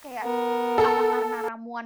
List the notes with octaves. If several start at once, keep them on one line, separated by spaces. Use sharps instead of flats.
B3 A#4
A4